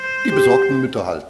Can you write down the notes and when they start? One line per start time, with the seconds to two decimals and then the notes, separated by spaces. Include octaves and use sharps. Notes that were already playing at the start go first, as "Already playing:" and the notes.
Already playing: C5
0.32 G4